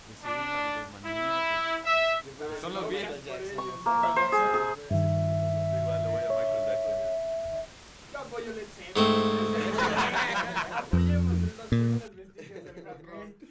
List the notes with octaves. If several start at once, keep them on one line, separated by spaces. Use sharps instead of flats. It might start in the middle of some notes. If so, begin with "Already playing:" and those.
D4
E4
E5
C#6
A#3
E5
C5
G#4
G#4
G2 D#3 E5
C#5
G#2 A3 C4
F2
A#2